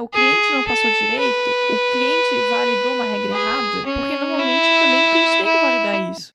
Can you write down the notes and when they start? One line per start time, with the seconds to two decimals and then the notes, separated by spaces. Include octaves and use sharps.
0.14 G#4
0.67 A4
1.19 B4
3.33 G#4
3.86 C#4
4.39 E4
5.45 E4